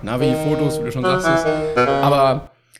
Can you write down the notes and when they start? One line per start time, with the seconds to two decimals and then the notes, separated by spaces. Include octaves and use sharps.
0.20 D#3
1.03 F#3
1.24 E3
1.45 D#3
1.76 B2
1.86 C#3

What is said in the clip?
Navi, Fotos, wie du schon sagst es. Aber